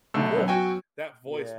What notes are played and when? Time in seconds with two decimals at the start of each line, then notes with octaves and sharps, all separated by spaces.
0.14 B1 D3 A3 E6
0.36 F#2 B3 C#4
0.48 F#4 G5 G#5